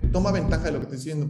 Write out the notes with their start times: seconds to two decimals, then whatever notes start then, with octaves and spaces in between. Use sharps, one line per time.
0.04 A#2
0.48 A2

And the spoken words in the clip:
Toma ventaja de lo que te estoy diciendo.